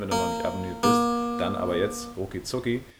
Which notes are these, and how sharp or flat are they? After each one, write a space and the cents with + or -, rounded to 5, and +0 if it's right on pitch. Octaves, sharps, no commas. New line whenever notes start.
A#3 -20
A#3 +30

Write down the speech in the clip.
wenn du noch nicht abonniert bist. Dann aber jetzt rucki zucki.